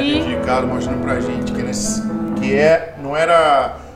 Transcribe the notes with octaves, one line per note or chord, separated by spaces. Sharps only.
E2 B4 D5
A4 C#5
G#3
G#4 B4
B2
E4
E2 E4
E2
G#4 B4
G#3
G#2
A3
E3
G#2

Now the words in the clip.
Sim. Dentro de casa, mostrando pra gente que, é nesse- que é, não era